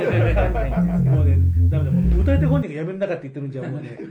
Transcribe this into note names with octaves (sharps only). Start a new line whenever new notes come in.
A2
A1
G#1
F3
C3
F2
F2
C#3
F3
A#1
E2
D#3